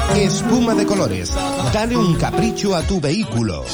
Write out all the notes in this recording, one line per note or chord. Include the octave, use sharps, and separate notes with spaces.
D#3 G3 G#3 G4 D5 F5
A#3 B3 A4
C#4 D#4 G4
E3 F4 C#6
F4 G4 F#5